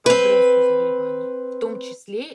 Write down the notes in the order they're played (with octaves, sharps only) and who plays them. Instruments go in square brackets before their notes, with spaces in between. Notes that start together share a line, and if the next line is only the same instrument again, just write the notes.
[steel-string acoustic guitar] C4 B4